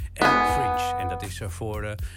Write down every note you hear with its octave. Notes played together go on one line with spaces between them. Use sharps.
B3 G#5